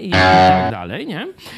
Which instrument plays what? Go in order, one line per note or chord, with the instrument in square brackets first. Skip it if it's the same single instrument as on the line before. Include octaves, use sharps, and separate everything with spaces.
[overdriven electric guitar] F#2